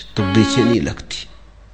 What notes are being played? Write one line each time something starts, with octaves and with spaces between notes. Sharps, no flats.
C#4